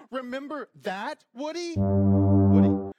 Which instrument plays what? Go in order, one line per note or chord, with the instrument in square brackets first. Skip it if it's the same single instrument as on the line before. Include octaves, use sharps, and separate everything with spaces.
[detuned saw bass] G2